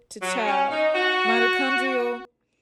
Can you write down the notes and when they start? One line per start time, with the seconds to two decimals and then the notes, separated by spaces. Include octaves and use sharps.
0.22 F#3
0.46 C#4
0.70 D#4
0.94 F#4